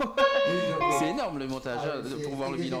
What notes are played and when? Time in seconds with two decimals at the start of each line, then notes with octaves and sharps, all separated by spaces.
0.18 C#5
0.80 F4
0.91 C#4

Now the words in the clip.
Oui, donc, c'est énorme le montage Ah, hein, pour voir le bilan.